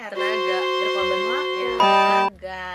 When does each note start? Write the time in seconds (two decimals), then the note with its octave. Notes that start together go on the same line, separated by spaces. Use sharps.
0.16 F#4 C5 C6
1.80 G3 D#5 G5 A5 B5